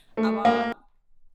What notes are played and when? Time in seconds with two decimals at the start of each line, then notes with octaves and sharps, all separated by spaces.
0.17 A3
0.45 A#3